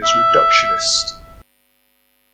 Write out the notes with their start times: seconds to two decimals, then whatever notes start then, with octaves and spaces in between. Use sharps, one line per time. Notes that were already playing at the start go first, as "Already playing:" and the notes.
0.04 E5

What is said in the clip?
as reductionist.